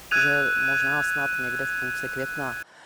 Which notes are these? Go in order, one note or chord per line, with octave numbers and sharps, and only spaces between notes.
E6 F#6 G#6 D#7 F7